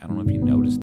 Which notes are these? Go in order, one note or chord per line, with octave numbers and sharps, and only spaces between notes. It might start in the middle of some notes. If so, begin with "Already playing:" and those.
G#2
G#1
B3